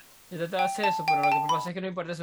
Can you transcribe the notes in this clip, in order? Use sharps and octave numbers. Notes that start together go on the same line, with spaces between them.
G5
A5
G5
G5
A5
B5